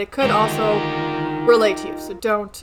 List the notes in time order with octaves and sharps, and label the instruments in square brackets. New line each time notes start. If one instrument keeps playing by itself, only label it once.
[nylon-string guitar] D3 D#3 G#3 [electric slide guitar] D#4 G4 [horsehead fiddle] F4 A#4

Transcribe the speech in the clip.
it could also relate to you. So don't,